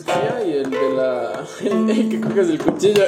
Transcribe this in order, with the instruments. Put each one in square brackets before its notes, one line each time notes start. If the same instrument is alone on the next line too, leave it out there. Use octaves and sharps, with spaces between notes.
[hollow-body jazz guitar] C5 C#5 D#5 F5 F#5 A5
A4 B4 C5
A3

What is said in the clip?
Sí, hay el de la. El, el que coges el cuchillo